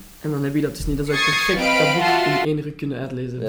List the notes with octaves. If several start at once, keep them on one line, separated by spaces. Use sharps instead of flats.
C#6 D#6 G#6 A6 C7 C#7
C4 B4 D#5 F5 B5 D7
F4 F#4 E5 F#5 A5 C6